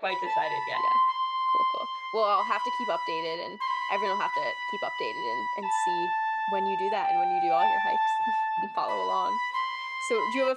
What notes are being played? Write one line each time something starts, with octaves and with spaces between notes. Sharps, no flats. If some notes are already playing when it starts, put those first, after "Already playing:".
B5
A5
B5
C6
C6
B5
C6
B5
B5
A5
G5
A5
B5
C6
B5